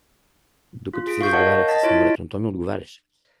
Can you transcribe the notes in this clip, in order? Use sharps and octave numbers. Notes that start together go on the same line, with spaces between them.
F4
G#4 B6 D7
F5 C#6 G6
A#4 C#5 D#5 F5 F#5 A5
D#5 A5 A6 B6
E4 F4 C#5 A6 B6 D7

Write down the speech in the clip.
докато си разговарях с морето, но той ми отговаряше.